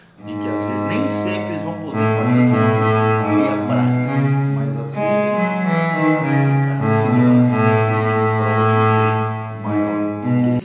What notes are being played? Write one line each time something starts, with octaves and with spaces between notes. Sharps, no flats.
G#2
A2
B2
A2
A2
G#2
B2
C#3
G#3
F#3
E3
D#3
C#3
A2
B2
A2
A2
G#2
B2